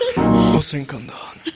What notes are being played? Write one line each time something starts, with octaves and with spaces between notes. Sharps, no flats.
B1 A#2 F#3 A#3 D#4